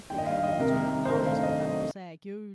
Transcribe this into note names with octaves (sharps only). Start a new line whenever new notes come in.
D#3 A#3 D4 G5
D#5
F5
D#5
C3 D#3 A#3 A#4
C5
C3 D#3 A3 D4 A#4
F5
D#5